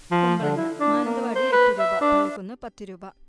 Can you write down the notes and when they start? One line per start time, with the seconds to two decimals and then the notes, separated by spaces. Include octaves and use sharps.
0.11 F3
0.42 D3
0.57 E4
0.80 D4
1.05 A#3
1.35 C5
1.53 B4
1.79 E5
2.01 D4